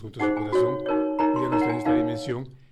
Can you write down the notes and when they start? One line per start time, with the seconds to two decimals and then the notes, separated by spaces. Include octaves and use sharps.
0.20 D#4 G#4 C5 F#5
0.37 G#5
0.52 F#4 C#5
0.86 D#4 A#4 C#5
1.19 D#4 A#4 C#5 A#5
1.36 C6
1.52 D#4 A#4 C#5 A#5
1.61 F#5
1.69 G#5
1.85 D#4 A#4 C#5 F5